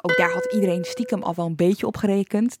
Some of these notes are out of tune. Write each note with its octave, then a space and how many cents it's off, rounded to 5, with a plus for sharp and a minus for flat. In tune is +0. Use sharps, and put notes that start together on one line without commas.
B4 +35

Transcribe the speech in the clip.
Ook daar had iedereen stiekem al wel een beetje op gerekend.